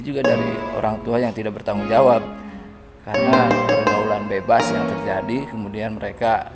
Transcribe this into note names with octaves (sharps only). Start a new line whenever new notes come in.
A#2 G#3 E4 C#5
G#3 C#4 F4 G#4
A#2 G3 C4 G4 C#5
C5
C5
C#5
C5
E3 A#3 C#4 A#4